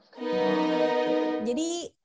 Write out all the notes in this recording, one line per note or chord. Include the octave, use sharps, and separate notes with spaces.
B3 D#4 A#4 D#5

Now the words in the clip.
Hmm. Oh, Oke. Jadi